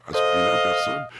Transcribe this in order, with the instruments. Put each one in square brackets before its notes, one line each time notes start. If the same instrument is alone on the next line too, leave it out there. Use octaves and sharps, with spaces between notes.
[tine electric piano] A4 C5 [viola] D#5 [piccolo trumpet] F5